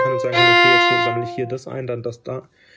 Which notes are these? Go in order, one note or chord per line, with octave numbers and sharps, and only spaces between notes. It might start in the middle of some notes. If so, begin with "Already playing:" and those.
Already playing: C5
F4